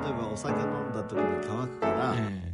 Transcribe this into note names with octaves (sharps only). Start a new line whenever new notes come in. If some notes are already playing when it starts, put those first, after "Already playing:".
Already playing: E2 C#3 G#3
A2 G#3 B3 D4 A4
F#3 A3 D4 G#4
F#2 E3 A3 E4 A4